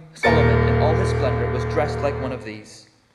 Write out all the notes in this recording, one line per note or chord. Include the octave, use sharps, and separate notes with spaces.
D#1 D#2 A#4 A6 C#7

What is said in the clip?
Solomon in all his splendor was dressed like one of these.